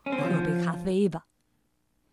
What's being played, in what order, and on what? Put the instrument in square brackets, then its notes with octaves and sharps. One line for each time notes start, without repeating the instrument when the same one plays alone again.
[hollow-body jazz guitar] C#4
C4
D3
F3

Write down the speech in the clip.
喝杯咖啡吧。